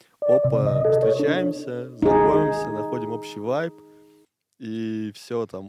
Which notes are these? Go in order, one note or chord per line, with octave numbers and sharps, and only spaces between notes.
D5
C3
D#5
A4
C#5
D4
D#4 G#4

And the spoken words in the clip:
опа, встречаемся, знакомимся, находим общий вайб. И все там.